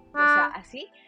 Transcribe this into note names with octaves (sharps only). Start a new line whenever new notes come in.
D4